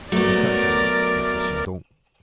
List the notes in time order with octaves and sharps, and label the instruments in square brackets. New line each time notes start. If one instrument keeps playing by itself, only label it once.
[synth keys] F#3 [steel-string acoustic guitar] A3 B3 [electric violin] A#4 D5